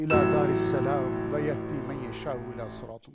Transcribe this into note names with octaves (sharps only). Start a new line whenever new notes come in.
A1 A2 F#3 F#4 E6 E7